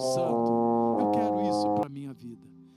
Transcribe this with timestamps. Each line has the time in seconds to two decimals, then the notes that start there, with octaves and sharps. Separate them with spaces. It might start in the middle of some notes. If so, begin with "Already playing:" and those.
Already playing: C3
0.25 A#2
0.93 G#2